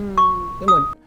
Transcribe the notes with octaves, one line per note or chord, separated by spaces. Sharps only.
C#6
D#6